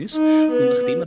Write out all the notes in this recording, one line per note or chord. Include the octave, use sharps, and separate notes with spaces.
D#4
B3